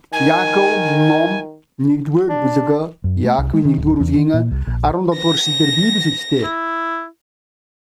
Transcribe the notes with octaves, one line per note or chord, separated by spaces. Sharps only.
D#3 G#5
D4
F#2
A3
C2
G#3
D#3
D1
E2
D#3
A#2
C2
A#1
A#6
E4